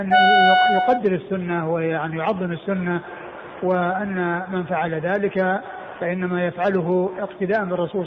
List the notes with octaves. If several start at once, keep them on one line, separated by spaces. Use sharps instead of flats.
F#5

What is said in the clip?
أن يقدر السنة ويعني يعظم السنة وأن من فعل ذلك فإنما يفعله اقتداء بالرسول